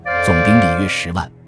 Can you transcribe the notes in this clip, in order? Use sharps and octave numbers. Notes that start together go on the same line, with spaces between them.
F2 C5 D5 F5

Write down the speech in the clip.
总兵力约十万，